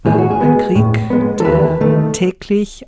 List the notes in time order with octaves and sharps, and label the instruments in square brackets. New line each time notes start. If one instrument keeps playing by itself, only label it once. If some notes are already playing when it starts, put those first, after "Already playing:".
[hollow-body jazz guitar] A2 G#4
F#4
G#4
G#3 B3
A2
G#3 B3
A4
D#2 B4
D#3 A3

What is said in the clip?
äh, ein Krieg, der täglich